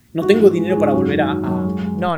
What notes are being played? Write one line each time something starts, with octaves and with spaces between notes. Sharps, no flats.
G#2 F#4
F3
G#3
G#4
G#2
F#2 F#4
D#3
F#3
F#2
G#3
G#3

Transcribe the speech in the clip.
No tengo dinero para volver a- a, No,